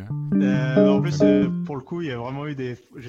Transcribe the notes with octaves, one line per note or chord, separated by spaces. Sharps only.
D3
G3 D4
D3
G3 D4 G#4 D#5
D3
G3 D4 G#4 D#5
F3